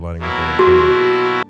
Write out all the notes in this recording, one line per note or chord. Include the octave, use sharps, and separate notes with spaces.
B2 F#3 A#3 E4
F#4